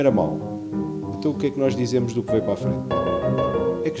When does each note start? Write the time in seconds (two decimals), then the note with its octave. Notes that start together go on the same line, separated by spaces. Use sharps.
0.08 D#3 G3
0.40 G#2
0.71 D#3 G3
1.02 G2
1.34 G3
1.65 G2
1.96 G3
2.28 F2 D#5
2.60 C3 G3
2.91 F2 C#5
3.06 C#5
3.22 C3 G3 D#5
3.38 C#5
3.54 F2 A#4